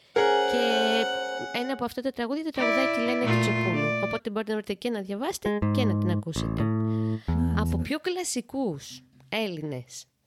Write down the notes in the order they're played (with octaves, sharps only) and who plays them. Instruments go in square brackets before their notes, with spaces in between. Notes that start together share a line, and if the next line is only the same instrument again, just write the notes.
[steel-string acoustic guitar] C#4 G#4 [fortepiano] A#4 [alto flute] C5 [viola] F#5
[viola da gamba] E4 D5
A#2 A3 F4
D5
[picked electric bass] G#3
G#2
A1
A2
E2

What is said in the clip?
και ένα από αυτά τα τραγούδια τα τραγουδάει και η Λένα Κιτσοπούλου. Οπότε μπορείτε να βρείτε και να διαβάσετε και να την ακούσετε. Από πιο κλασικούς Έλληνες,